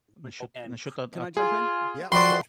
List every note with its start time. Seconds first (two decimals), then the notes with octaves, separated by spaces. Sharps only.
1.37 F4 G#4
2.12 F2 F#4 D5 B5 C6